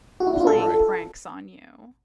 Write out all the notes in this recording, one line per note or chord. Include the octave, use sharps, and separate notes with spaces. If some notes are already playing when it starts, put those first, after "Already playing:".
F#4
E4
D4
F4
A4